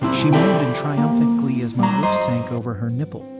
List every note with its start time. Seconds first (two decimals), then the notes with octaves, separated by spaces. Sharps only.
0.01 C3 C4 E4
0.33 G4 A4 D5 E5 G5
0.98 A#3
1.79 G3 A#5
2.03 C5 D#5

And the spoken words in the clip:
She moaned in triumphant glee as my lips sank over her nipple.